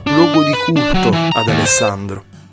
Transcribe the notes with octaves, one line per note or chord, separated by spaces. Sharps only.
D4
D#5
B4
D4
F#3
E3
A#5
D#2
C5